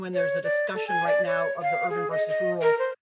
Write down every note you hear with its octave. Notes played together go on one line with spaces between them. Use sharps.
C#5
D5
A4
G#5
D5
C#5
F5
G#4
D#5
D#5
A#4
C5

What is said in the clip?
when there's a discussion right now of the urban versus rural,